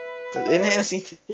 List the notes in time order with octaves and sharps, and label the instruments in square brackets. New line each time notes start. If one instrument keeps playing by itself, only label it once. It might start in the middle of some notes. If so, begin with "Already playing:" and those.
Already playing: [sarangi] B4 [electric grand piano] E5
[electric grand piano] F#5
E5
D5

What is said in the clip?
Ele não é assim.